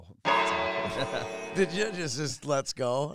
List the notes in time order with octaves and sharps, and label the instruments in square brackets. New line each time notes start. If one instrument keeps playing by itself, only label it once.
[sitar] F#2 A2 C#5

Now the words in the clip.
exactly. Did you just just let's go?